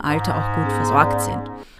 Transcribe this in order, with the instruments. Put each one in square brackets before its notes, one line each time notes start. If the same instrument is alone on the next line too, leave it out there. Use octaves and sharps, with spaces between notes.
[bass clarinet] G#2
[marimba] B3 C#4 G#4
G#4 D5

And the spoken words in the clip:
Alter auch gut versorgt sind.